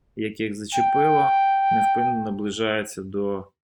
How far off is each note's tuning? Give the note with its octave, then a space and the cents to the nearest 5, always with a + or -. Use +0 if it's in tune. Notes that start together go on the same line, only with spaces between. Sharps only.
G5 -5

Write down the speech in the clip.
яких зачепило, невпинно наближається до